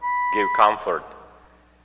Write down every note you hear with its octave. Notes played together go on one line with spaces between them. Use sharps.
B5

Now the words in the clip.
give comfort